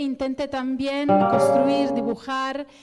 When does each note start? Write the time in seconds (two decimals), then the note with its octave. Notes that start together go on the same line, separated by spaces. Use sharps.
1.09 G3
1.21 A#3
1.32 C#3